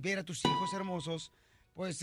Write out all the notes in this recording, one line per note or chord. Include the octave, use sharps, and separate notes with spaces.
B5